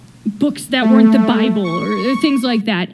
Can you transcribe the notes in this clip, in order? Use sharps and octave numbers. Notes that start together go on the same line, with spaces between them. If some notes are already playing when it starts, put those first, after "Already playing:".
A3
C#6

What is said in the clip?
books that weren't the Bible or, or things like that.